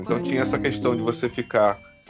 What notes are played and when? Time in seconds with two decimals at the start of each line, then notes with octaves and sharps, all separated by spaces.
0.09 F3
0.23 C#4
0.38 G#2
0.53 G#2
0.68 G#2
0.82 E3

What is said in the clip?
Então tinha essa questão de você ficar